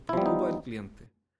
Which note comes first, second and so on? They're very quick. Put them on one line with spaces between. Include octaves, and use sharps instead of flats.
E4 F3 G3 B3 D#4